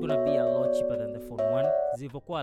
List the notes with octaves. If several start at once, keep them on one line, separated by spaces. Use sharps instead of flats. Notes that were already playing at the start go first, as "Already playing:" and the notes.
Already playing: B3 F#4 A4
C#5 E5
D5
C#5
D5
C#5 E5
D5 F#5